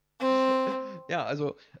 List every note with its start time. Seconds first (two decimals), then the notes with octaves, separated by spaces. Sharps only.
0.20 C4